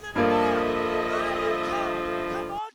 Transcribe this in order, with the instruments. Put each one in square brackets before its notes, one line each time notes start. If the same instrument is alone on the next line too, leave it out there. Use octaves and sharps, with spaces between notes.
[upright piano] G2 A#3 [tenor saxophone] F3 [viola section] A4 D#5 E5